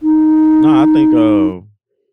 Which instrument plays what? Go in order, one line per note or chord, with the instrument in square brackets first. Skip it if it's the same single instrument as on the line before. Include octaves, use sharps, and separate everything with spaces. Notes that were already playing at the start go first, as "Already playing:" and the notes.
[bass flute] D#4